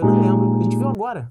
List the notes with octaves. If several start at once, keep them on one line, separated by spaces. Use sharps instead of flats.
A#2 G#3 D#4 G4